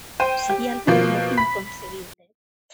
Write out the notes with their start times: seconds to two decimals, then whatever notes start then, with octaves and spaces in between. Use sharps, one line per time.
0.20 C5 G5 D#7
0.50 G4
0.87 B2 F3 A#3
1.37 B5 B6